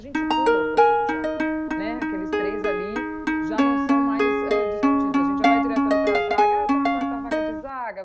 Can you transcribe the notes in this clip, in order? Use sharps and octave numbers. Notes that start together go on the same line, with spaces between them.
D#4
A#5
A#4
A#4 G#5
D#4
D#5
D#4
D#4
D#4
G#4
G#4
D#4
D#4
C#4 C#5
C#4
G#4
G#4 D#5
C#4
C#4
C#4 F5
C#4
D#5
G#4
F5
F5
G#4 G#5
C#4
F5
C#4
D#4 D#5